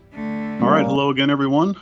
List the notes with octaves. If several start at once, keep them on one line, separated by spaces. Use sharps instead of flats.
D3 A3
G3 A#3 C#4